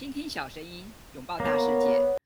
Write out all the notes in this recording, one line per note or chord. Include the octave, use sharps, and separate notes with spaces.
A#3 B3 C#5